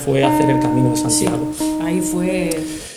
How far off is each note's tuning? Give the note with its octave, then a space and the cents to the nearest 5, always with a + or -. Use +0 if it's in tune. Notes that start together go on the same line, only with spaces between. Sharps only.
D#4 -35
D#4 +0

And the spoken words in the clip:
fue hacer el Camino de Santiago. Sí, ahí fue